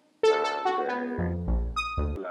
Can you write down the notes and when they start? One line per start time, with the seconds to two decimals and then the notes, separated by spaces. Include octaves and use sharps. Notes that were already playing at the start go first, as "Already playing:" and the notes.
0.23 A4
0.44 A4
0.65 F#4
0.88 B3
1.18 F2
1.47 A#1
1.76 D#6
1.97 D2